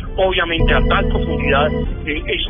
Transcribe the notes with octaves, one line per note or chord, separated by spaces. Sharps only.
D#2 A3 B3 B5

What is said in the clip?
obviamente a tal profundidad, eh, es,